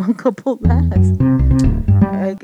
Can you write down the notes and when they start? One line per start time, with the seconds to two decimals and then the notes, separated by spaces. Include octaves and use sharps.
0.65 E2
0.96 F#2
1.20 C3
1.39 C2
1.51 C3
1.64 D1
1.88 G2
2.01 G3